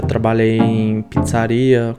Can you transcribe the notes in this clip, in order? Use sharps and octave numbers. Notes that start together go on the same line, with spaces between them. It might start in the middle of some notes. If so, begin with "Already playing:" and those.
F2 C3 D#3
B2 G3 A#3 C#4
F2 C#3 F3 A3 D4